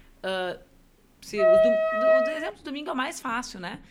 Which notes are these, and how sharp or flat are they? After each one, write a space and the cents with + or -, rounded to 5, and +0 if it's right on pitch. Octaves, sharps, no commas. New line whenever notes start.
D#5 +45